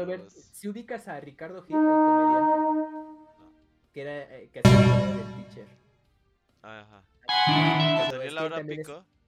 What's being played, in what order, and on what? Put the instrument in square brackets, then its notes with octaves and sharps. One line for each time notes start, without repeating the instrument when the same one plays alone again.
[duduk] D#4
[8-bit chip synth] B2 G3
[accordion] F#5 B5 C6 [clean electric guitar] G#5
[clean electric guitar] D#3 D4 E4
E5
[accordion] A5